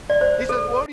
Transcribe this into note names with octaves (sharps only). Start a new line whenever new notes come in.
D5
C5
A4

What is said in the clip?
He says, Woe to